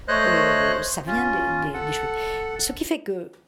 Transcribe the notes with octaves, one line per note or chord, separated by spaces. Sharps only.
A3 C5 C#5 D#5 F#6
C#4 F4
A4 F#5